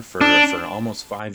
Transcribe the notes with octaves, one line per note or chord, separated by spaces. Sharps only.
D4